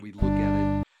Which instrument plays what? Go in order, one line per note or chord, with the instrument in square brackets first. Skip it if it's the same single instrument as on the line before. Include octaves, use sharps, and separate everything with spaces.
[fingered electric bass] G1 G2 D3 G3 [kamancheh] D4